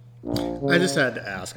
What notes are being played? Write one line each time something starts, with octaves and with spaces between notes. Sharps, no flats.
A#1
C#3